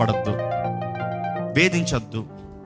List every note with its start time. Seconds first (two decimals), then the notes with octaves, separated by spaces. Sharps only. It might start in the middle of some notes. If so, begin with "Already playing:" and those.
Already playing: A#2 F3 G5
0.13 C5
0.26 A#2 F3 D5
0.39 D#5
0.51 F5
0.64 A#2 F3 G5
0.81 D#5
0.95 G5
1.00 A#2 F3 F5
1.12 G5
1.24 G5
1.35 A#2 F3 D#5
1.72 A#2 F3